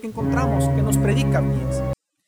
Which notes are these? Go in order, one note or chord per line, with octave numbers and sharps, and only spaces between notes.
D#2 C#3
C#2 C#3
C2 C3 D#3 C#5